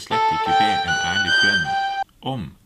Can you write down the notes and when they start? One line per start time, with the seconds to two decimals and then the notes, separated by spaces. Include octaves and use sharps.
0.11 A4
0.48 G5
0.88 F#6
1.27 G6
1.66 G5